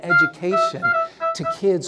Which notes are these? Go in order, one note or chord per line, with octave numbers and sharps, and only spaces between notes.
F5
E5
F5
E5
E5
E5